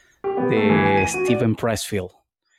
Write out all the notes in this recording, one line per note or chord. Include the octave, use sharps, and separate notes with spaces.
G4
B3
A3
E3
G#5
D#7
F#4
D5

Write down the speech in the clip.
de Stephen Pressfield.